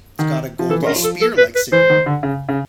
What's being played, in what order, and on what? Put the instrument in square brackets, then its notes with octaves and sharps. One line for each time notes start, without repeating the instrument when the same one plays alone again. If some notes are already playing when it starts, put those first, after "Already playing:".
[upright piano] D#3
F3
[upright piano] E3 [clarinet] A4
[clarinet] A#4
[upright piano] F3
[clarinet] A4
A4
B4
B4
[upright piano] E3 [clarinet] C5
[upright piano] D#3
D3
C#3
C#3